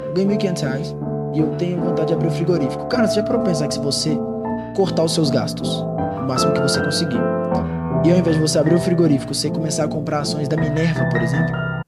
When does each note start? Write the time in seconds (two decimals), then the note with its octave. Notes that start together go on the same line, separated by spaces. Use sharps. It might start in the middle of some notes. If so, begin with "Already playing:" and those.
Already playing: D2 C5
0.24 D3 A3
0.63 D2
1.01 D3 A3
1.39 D2
1.78 D3 A3 C4
2.15 D2
2.54 D3 A3 C4
2.92 A#1 E5
3.30 A#2 A3 C4
3.69 A#1
4.07 A#2 A3 C4
4.45 A#1 A5
4.83 A2 E3 G3 C4
5.22 A#1
5.60 A2 E3 G3 C4
5.98 G2 G5
6.17 D6
6.36 F3 A3 C4 E6
6.56 F6
6.74 G2 G6
7.13 F3 A3 C4
7.52 E2
7.90 C3 E3 G3
8.28 E2 A6
8.66 C3 E3 G3 A#6
9.05 A#1
9.43 A2 F3
9.81 A#1
10.19 A2 F3
10.57 C2 A#6
10.77 A6
10.95 C3 E3 A6
11.15 A#6
11.34 C2 A6
11.54 F6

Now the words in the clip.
Eu ganho 1.500 reais e eu tenho vontade de abrir um frigorífico. Cara, você já parou pensar que se você cortar os seus gastos, o máximo que você conseguir, e ao invés de você abrir um frigorífico, você começar a comprar ações da Minerva, por exemplo,